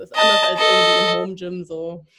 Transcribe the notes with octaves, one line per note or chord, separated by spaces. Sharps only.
D#5 A5
A4 D#5